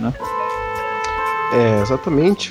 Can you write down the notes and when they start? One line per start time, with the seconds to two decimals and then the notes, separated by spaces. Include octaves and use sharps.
0.20 A4 B4 C5 B5
1.18 C5